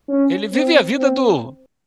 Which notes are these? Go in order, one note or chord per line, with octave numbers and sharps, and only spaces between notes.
C#4
C4
C4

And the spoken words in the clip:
Ele vive a vida do